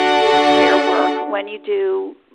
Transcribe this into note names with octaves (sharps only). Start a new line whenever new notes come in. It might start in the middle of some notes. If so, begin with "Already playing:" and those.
Already playing: D4 F#4 A4 F#5